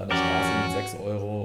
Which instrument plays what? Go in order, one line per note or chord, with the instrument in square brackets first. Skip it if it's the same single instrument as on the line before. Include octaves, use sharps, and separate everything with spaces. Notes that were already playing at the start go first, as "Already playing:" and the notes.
[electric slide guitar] F2 E3 [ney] C#4 [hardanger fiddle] F#4 [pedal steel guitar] G4 A#4 D5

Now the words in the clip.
an der Straße mit 6 Euro